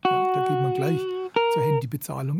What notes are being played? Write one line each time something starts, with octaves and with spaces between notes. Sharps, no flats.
F#4
A#4